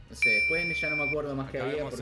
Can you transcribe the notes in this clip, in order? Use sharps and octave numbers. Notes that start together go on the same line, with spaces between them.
D7